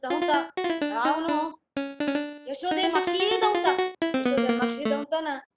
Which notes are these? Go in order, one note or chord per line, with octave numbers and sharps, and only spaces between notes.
F4
F4
E4
F#4
F4
E4
D4
D#4
D4
C#4
D4
C#4
D4
D#4
E4
F#4
F4
F#4
F#4
F#4
F4
F#4
F#4
E4
C4
B3
A#3
A#3
A#3
A3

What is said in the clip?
धावता धावनो यशोदे म्हाक्षी धावता. यशोदे म्हाक्षी धांवताना